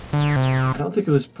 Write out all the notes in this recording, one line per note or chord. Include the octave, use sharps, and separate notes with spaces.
D3
C3